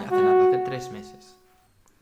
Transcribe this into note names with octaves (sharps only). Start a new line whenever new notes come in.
F#4